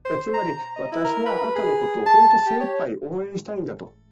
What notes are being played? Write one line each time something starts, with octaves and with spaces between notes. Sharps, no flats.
C5
A#5
D#5
E4
A#4
B4
G#4
A5
G4
C#5